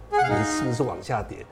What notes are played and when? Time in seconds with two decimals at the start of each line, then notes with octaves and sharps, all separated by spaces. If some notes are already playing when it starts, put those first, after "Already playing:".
0.12 G#4
0.18 F#5
0.24 F5
0.29 D#4